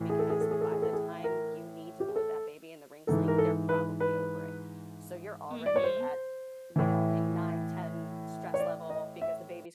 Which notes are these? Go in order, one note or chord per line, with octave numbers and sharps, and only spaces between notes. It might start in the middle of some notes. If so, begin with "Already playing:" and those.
Already playing: A2 E3
G#4
A4
G#4
A4
G#4
A4
G#4
A4
G#4
A#4
G4
G#4
A4
G#2 E3 A4
A#4
A4
B4
B4
D5
C#5
C5
A2 E3
C#5
D5
D#5
E5